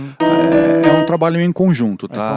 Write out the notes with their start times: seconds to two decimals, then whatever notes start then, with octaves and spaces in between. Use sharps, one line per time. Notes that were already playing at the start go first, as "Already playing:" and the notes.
0.20 E3 D#4
0.52 D4
0.83 D#4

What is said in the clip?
É, é um trabalho em conjunto, tá?